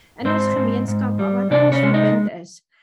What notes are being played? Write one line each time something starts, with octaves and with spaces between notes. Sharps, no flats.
G#2 C4 C5
G#2
G#2
G3
C3 D4 D5
C#4 C#5
G#3
D#4 D#5